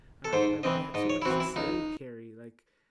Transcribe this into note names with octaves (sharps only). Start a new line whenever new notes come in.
A4
G#2 C5
E3 C4 D#5
G#2 D#5
C#5
E4
C4 F#4
E3
E4
C#2 D#4